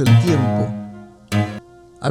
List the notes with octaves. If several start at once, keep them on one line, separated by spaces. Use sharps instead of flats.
A#2
G#2
G#2